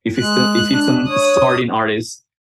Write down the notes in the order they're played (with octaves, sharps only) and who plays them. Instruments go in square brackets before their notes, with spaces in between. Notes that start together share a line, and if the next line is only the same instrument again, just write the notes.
[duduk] G#3 [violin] F#6
[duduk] D4
[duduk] C#5 [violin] D#6